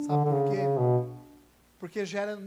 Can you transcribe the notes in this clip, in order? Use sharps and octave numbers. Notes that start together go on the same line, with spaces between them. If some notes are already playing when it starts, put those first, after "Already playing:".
Already playing: D4
D3
D3
C#3
C#3
B2